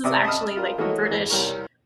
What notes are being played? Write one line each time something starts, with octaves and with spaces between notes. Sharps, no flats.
C3 C4 D5 E5 D#6
D#5 A5 B5 D#6 F6
F4 G4 A#4
E3 A3 A#3 F#4 C#5 D#5
E2
C2 G3 A#4 C#5